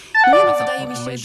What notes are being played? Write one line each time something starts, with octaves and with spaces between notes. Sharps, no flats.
A5
F#5
D5